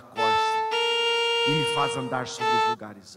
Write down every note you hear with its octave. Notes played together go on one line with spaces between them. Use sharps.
A4
A#4
A4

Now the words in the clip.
corça, e me faz andar sobre os lugares